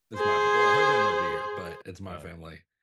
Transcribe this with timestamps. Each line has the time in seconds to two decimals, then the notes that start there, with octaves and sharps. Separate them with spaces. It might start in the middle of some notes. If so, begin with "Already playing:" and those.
0.17 G#4 C5